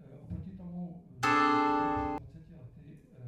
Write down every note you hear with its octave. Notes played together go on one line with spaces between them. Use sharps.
C4 D4 G#4 A4